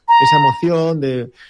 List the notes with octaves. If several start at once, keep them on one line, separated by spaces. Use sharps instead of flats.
A#5